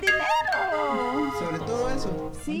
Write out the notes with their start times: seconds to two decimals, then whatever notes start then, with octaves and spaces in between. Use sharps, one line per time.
0.07 D#5 G#6 C7 F7
0.52 F5 G6
0.72 G#4 F5 B5
1.55 G#2 D#3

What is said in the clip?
dinero? Sobre todo eso. Sí,